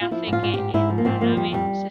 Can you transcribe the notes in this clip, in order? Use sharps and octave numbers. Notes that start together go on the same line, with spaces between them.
F4
F3 E4
G#2
F4
G#2
G#2 G4
G#2 E4
F3
A#3
G#2 C4
F3 A#3
F2 G3
F2 G3